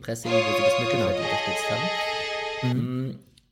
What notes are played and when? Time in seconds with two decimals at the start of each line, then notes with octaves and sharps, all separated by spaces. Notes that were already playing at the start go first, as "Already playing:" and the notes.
0.25 F4 C#5 D#6
1.18 G#4 A4 D#5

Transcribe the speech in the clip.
Pressing, wo sie das Mittelfeld genau. unterstützt haben. Mhm.